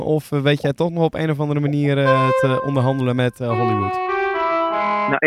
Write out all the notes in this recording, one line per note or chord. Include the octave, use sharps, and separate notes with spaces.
C5
F#4
F#4
G4
E4
G#3